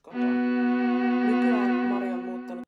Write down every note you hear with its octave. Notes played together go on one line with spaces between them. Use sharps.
B3 F#4